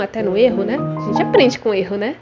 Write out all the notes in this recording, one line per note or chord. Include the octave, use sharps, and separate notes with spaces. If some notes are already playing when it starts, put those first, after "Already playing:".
F3
A#3 F4
D#3 D#6
C6
A#3 D#4
G#5
C#3 G#5